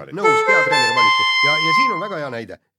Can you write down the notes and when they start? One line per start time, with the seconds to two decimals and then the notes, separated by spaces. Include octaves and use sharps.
0.24 A4
0.47 C5
0.72 A5
0.96 C6